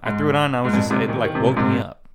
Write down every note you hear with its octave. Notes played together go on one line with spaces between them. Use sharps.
G#2
G#2
F2 A#2
G#2 C3
A#2 D#3
D#3
C3
A#2
G#2 C3